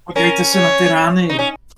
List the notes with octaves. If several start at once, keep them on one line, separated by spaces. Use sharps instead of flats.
C#4 A#4
C#5
D#4
C#4